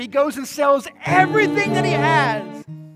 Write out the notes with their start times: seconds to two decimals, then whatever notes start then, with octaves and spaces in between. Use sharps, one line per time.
1.07 A#2 D3 D#3 D4
1.66 C#3 A3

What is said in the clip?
He goes and sells everything that he has.